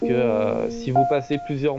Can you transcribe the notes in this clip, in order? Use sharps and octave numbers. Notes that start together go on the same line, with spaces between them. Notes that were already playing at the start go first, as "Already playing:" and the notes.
A#3
F5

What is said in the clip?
que si vous passez plusieurs